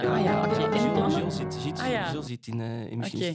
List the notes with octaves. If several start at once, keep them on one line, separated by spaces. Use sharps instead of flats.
G#1 F#2 D#3 F#3 F#4
G4
G#3 G#4
G#4
A3 A4
A4
G#3 G#4
G#1 F#2 D#3 G3 G4
F#3 F#4
C#2 C3 D#3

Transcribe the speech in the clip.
Ja, ah, ja, oké. Okay. Ja, Gilles, Gilles, zit, zit, ah, ja. Gilles zit in, uh, in misschien okay.